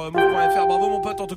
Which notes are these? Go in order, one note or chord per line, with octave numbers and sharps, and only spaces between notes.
F4 G4 G5